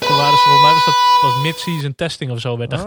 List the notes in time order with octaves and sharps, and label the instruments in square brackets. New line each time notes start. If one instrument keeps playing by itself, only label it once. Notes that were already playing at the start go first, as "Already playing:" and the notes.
[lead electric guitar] B4 B5